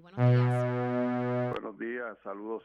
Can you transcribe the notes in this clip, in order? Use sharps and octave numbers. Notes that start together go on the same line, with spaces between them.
B2